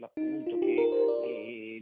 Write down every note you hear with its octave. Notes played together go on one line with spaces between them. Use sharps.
D#4
F4
G4
A#4
C5
D5